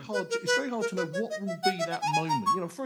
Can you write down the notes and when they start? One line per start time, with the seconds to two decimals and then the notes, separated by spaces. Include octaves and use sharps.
0.13 B4
0.30 A#4
0.47 B4
0.80 A#4
0.96 B4
1.13 C#5
1.30 D#5
1.47 E5
1.63 F#5
1.79 E5
1.91 F#5
2.02 G#5
2.08 A#5
2.13 G#5
2.29 A#5
2.46 C#6